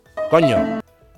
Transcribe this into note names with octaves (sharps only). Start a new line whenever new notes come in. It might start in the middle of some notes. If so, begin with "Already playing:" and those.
D#5
E5
A3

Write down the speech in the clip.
Coño,